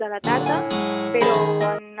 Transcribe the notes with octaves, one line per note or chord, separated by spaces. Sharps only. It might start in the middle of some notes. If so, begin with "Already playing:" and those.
D#2 A#2 D3 F#3
A2 G#5
F#3 G#3 G#4
F#2 G#4 C5 D#5 E5 A5 B5
D#3
E4 A#4 D#5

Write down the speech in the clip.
de la tarda, però en,